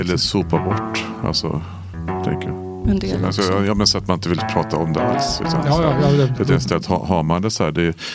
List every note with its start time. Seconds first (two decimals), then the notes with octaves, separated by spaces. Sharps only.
0.10 G2
0.24 F#2
0.40 E2
0.56 F#2
0.71 A2
1.23 E2
1.32 F#2
1.93 E2
2.08 F#2
2.84 A2
3.15 G2
3.76 G2
4.38 A2
4.98 B2
5.14 C#3
5.29 D3
5.44 E3
5.59 D3
5.75 D3
5.91 E3
6.06 D3
6.21 C#3
6.36 B2
6.52 B2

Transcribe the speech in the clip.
Eller sopa bort, alltså, tänker jag. En del alltså, ja, men så att man inte vill prata om det alls. Utan ja, ja, ja, det, det, istället har, har man det så här, det,